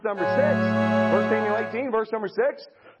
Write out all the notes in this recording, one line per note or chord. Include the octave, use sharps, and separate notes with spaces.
A2 F#3 G#3 C#5 E5 F#5 G#5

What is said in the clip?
number 6, 1 Samuel 18, verse number 6,